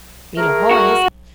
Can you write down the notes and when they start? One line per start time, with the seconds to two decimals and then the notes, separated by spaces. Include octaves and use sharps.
0.36 A3 G#4 A#4
0.71 F#4